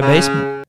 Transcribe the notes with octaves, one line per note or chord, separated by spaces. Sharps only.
C#3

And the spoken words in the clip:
basement.